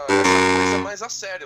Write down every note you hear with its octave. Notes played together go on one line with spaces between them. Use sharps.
G2
F#2